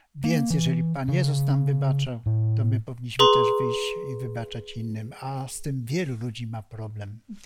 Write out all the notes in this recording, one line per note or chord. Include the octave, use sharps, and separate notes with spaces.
A#3
E3
C#3
A2
G#4 B4 A#5 C6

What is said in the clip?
Więc jeżeli Pan Jezus nam wybaczał, to my powinniśmy też wyjść i wybaczać innym. A z tym wielu ludzi ma problem.